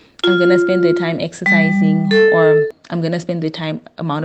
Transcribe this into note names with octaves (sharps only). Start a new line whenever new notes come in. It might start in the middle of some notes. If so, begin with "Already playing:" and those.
F4
G3
A4